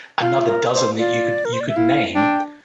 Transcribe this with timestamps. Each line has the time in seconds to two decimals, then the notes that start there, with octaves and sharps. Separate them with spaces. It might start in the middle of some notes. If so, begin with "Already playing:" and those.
0.21 F4 F5
0.47 A#4
0.73 C5
0.99 F4 D5
1.45 A#4
1.53 C5
1.61 D5
1.68 E5
1.76 E4 F5
2.15 D4 G5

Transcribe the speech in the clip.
another dozen that you could you could name